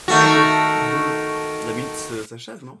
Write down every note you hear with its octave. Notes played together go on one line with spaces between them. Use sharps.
D#3 A3 F#4